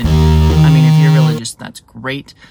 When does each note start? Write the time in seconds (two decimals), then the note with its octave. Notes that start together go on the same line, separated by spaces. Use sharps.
0.04 D#2
0.50 D#3